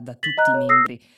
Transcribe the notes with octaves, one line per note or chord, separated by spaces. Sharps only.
A6 B6 F#7
D#5 A#5 F#6
C#5
D#6 E6 A#6 C7